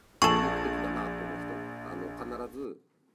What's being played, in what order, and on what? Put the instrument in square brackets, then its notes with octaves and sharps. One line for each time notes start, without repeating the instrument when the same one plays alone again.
[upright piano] A#1 [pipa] G#4 A4 [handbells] C#6